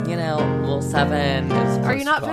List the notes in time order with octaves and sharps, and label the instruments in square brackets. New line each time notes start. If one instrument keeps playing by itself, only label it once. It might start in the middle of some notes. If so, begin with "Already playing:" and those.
Already playing: [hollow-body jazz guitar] C2 A#2 G#3
F2 C3 D#3 G#3 A#4
F2 D3 F3 A#3
C2 A#2 G3 A#3 G4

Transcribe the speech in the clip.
you know, well, seven is Are you not 12.